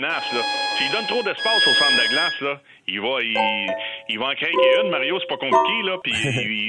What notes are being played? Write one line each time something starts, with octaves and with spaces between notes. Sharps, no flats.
G#5
G#6
C#5 G5 A5
E5
F4 F#4 C5
F#4 E5 A#5 D6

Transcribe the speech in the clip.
Là. S'il donne trop d'espace au centre de la glace, là, il va, il, il va en craquer une. Mario, c'est pas compliqué, là. Puis,